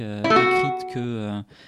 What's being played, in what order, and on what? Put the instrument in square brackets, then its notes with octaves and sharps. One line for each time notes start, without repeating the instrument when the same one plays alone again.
[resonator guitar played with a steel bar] E4
A3
F#4